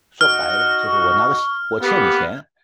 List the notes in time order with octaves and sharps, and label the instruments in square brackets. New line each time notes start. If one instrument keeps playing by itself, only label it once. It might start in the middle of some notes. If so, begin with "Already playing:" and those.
[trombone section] D#4 F#4 [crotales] F6
[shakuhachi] C#6
[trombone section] A#3 B3 [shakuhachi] G4